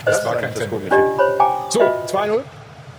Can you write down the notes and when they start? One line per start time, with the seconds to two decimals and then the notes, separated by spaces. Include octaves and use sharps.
0.07 B4 C5 D#5
0.91 C#4 D4 F4 G4 D5 D#5
1.19 C5 C#5 B5
1.40 G5 G#5 A#5 D6
1.80 F4 F#4 B4 D#5 E5